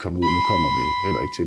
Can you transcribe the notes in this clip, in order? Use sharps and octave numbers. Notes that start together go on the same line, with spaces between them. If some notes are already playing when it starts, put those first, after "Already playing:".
B5 C6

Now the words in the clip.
kommet ud. Nu kommer vi heller ikke til